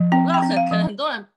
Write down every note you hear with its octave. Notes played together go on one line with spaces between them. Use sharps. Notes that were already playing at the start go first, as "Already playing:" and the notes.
Already playing: F3
C4 G5
G5
C4
F5
F3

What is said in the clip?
我不知道很可能很多人，